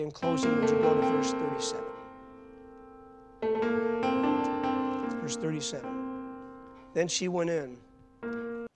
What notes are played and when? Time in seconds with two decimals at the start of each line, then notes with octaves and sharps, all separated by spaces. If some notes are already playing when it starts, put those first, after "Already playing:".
0.22 C4
0.43 A#3
0.62 A3
0.83 C4
1.02 C4
3.42 A3
3.55 A3
3.62 A#3
4.03 C4
4.23 D4
4.63 C4
5.03 A#3
5.84 C4
8.23 A#3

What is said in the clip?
in closing, would you go to verse 37? Verse 37. Then she went in.